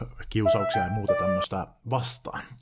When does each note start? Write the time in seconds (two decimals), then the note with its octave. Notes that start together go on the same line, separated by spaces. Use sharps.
0.45 E5
0.59 E5
0.74 G5
1.08 D5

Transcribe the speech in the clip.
kiusauksia ja muuta tämmöistä vastaan.